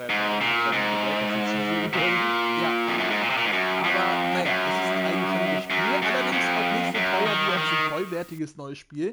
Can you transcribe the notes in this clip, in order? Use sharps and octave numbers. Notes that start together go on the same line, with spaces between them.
G#2
A#2
G#2
C3
A#2
F2
F#2
G#2
A#2
C3
A#2
G#2
F#2
F2
F#2
F#2
F#2
F2
F#2
D#3
F3
D#3